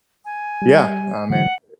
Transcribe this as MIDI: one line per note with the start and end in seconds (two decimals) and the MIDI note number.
0.25 1.28 80
0.62 1.13 55
1.30 1.46 50
1.30 1.46 52
1.30 1.46 54
1.30 1.54 78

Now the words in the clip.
Yeah. I mean,